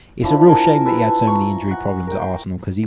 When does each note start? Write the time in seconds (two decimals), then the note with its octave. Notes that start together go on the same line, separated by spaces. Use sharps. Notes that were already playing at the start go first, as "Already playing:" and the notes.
0.23 F3 D4 E4
0.47 A#4 G#5
0.85 A4 B4 G#5
1.27 A#5 C#6
1.71 F#5
2.07 A#4 G5